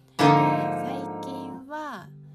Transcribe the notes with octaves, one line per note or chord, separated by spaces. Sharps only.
G#2 D3 F3 A#3 D#4